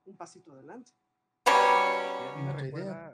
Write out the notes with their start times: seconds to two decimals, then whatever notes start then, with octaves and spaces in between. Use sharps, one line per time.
1.46 B2 F#3 G3 C#4